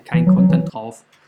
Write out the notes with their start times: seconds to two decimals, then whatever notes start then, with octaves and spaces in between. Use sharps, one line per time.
0.14 E3
0.26 F#3
0.38 F#3
0.50 E3